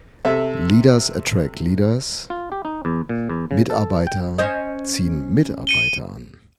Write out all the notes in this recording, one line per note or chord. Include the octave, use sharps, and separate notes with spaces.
C3 A4 E5
F4
G4
D#4
E2
A#2
E2
C#3
A4
G5
C#4 C5 D#5
C#7 D#7 G7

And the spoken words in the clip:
Leaders attract Leaders. Mitarbeiter ziehen Mitarbeiter an.